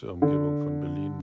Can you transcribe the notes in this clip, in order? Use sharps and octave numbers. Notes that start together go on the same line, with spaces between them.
D3